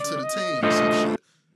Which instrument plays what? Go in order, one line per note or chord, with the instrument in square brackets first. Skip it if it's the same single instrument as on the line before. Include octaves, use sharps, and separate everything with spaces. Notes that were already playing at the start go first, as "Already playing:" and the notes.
Already playing: [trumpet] D5
D#5
[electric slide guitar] A3 D4 F4 A4 C5 [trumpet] D#5